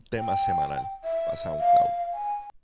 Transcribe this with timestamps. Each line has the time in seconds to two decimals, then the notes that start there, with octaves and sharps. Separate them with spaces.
0.17 G5
1.04 E5
1.60 F5
2.14 G#5